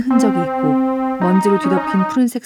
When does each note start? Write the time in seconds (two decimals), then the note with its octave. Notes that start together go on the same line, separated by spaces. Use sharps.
0.10 C4
1.21 D#4
1.36 D#4
1.50 D#4
1.64 C#4
1.77 D#4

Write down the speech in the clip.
흔적이 있고 먼지로 뒤덮인 푸른색